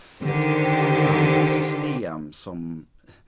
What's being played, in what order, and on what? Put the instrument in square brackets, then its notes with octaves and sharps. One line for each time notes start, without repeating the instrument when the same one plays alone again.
[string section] D3 D#3 G4 C5